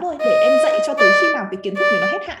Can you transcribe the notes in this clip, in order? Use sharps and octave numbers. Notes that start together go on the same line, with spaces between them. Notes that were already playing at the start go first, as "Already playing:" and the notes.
D#5
D5
D5